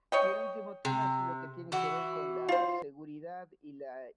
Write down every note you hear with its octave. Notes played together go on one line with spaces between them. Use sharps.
C#5 D#5 G5
C3
E3 F#4
F4 C5